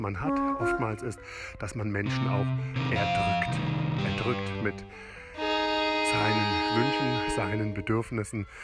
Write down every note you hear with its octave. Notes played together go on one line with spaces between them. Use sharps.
C#4
F4
C3
C3 D#3
F2 F5
C2 D#3
G2 G4
D#4 G#4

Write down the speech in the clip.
man hat, oftmals ist, dass man Menschen auch erdrückt. Erdrückt mit seinen Wünschen, seinen Bedürfnissen,